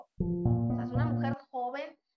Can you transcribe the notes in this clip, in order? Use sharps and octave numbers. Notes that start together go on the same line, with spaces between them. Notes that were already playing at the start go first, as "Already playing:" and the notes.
F3
A#2
B3
A#2